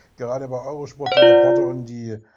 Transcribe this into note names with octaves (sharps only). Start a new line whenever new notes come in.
F#5
C5
D5
F4